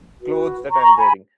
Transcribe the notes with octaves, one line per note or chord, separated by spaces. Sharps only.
F#4 B4
A#5 C#6
G#5 B5